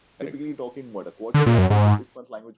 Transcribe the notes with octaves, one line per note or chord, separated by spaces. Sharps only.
D3
A#2
F#2
G#2